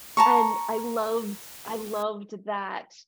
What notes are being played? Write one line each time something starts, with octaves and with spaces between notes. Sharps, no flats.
A5 A#5 C#6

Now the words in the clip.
And I loved, I loved that.